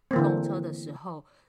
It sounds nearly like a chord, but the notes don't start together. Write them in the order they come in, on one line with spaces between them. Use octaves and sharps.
C4 A#3 E3 D3